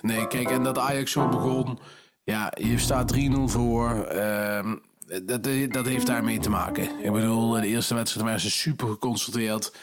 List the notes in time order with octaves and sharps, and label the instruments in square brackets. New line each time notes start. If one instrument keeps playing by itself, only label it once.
[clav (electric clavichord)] F4 C#5 D5 E5
G3 C4 E4 B4 E5
D3 F3 C4 D4 E4 F#4
[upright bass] E1 A#1
[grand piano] C7
B3
C#4
D#2
G#5
D4
G#3
C#5
G#4
F5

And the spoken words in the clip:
Nee, kijk, en dat Ajax zo begon... Ja, je staat 3-0 voor. Uh, dat, dat heeft daarmee te maken. Ik bedoel, de eerste wedstrijd waren ze super geconcentreerd.